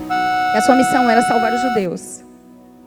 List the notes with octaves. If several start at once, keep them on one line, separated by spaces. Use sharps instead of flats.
F#5 E6